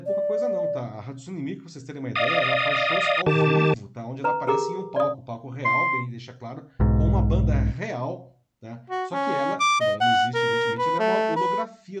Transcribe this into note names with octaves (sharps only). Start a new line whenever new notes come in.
D5
D5 D#5 F5 D#6
D#3 G4 A5
B4 A#5
G4 G#4 A#4 A#5 D6
D5 D#6
C6
B1 G#2
F#4
C#4
D6
D#5
F#5
A#4
B4
A3
B4